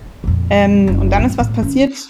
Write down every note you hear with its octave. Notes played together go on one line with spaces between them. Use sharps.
F2 A#2
F#1
F#2 A2
A2
D#3 C#4